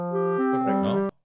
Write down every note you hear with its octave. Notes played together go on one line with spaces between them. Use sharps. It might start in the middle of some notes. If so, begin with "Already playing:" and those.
Already playing: F3
G4
C4
G3
G4